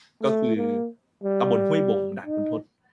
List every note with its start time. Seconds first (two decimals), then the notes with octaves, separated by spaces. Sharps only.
0.22 A3
0.56 A#3
1.24 G3
2.26 D#4